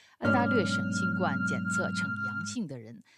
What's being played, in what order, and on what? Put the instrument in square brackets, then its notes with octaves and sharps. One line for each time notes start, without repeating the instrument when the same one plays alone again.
[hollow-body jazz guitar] B1 D3 C#4 [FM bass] G#2 [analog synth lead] F6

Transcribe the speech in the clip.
安大略省新冠检测呈阳性的人